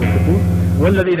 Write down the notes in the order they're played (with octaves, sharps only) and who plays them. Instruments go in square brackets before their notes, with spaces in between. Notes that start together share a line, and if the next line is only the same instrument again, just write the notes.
[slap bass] F2 G#2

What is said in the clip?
ينفقون والذين